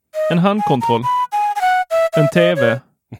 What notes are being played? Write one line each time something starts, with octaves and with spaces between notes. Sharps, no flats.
D#5
G#5
A#5
B5
G#5
G#5
F#5
E5
E5
D#5
C#5